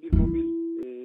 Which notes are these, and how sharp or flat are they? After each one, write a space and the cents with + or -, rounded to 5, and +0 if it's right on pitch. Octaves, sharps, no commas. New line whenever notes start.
E4 +15